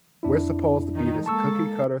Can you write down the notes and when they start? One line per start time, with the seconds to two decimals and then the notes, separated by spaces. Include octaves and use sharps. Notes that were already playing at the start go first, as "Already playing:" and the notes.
0.23 F2 D4 E4
0.95 D#3 D#4
1.26 G#3 A#3 A4 A5 C#6 E6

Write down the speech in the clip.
We're supposed to be this cookie cutter